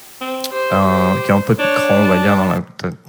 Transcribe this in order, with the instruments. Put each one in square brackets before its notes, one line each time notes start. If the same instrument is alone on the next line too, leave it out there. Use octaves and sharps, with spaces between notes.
[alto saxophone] C4
[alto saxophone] G4 [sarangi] C5
[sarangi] C5
[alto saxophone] D4 [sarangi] C#5
[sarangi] A5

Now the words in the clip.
un, qui ont un peu de cran, on va dire, dans la